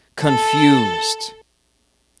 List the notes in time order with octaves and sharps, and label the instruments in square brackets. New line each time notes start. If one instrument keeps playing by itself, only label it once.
[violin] A4